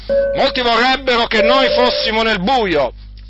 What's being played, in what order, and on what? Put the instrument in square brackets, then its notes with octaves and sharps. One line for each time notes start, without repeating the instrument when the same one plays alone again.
[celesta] C#5
C5 D5
C5 D5